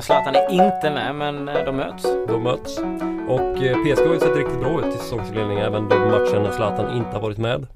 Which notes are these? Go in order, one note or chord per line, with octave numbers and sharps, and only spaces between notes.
F#3 E5 A5
A3
C#5 F#5
C#4
C#5 F#5
F#3
F#3
C#4
F#3
C#4
F#3 B4 E5
C#4
F#3
F#4 B4
C#4
F#3 E4 A4
A3
C#4
E4
F#3
F#3 E4
A3
C#4 F#4
F#3
E3 E4 A4
A3
F#4 B4
C#4
F#4 B4
E3
E3
A3
C#4
E3
F#3
B3
F#3
B3
F#3 F#4 B4
B3
F#3
B3
F#3
B3
F#3